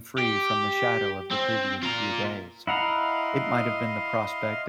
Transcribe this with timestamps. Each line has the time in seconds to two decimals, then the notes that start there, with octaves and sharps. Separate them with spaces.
0.18 G4
1.31 C4
1.83 F4 A#4
2.67 E4 D#5 F5 F#5 A#5 C6